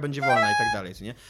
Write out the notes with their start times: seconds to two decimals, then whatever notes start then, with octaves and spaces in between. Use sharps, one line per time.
0.22 F5
0.29 G5
0.36 E5
0.43 G#5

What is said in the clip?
będzie wolna i tak dalej, nie?